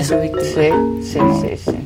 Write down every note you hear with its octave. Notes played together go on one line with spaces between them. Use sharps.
D#4 A#4 C5 E5
F#4 C5
A#3 C#4 G#4 A#4 A#5
D#3 G#3 E4 C#5 B5